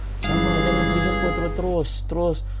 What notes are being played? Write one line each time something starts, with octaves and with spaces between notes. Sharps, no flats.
C#2 G2 C3 E3 G#4 F5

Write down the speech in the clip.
Sabar. Jangan pergi jumpa terus-terus terus